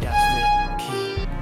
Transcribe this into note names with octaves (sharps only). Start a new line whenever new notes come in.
G#5
G4